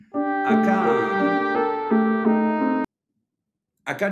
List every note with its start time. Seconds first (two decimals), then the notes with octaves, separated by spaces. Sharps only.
0.14 D4 G4
0.49 A3
0.85 A#4
1.19 D4
1.55 A4 A#4
1.91 A3 G4
2.25 A3 D#4
2.60 C4